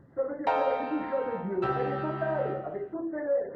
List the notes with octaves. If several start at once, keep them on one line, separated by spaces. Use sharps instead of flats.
A4 C5 D#5 F5 G5 A#5
C#2 G4 E6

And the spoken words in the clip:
Ça veut dire que la Kedusha de Dieu, elle est totale, avec toutes ses lettres,